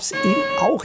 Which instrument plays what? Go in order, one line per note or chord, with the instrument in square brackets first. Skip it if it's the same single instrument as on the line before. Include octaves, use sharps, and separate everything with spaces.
[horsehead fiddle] C#5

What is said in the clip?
es eben auch